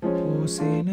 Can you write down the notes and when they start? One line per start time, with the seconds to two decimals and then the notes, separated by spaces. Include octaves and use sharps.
0.02 F3 G#3 C#4
0.58 A3 D4 F4